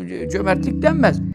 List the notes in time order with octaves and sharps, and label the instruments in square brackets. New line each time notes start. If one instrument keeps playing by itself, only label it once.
[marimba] D#2 B4
D#4
D#3 F#3 D#4
C#4
D#2 C#4
D#3 F#3
G#2